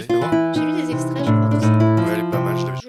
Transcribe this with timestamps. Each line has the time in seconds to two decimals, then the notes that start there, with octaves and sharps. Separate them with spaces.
0.09 F4
0.21 E3
0.32 E4
0.56 E3 D#4
0.92 C3
1.19 C#4
1.26 A2 D4
1.51 D4
1.62 A2 D#4
1.80 E4
1.97 F3
2.33 C3